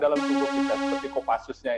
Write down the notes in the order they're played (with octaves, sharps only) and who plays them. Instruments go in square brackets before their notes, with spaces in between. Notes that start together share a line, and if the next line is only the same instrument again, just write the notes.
[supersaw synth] C#4